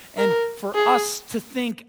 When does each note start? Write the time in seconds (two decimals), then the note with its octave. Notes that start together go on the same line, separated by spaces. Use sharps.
0.18 A#4
0.75 G#4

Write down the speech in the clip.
And for us to think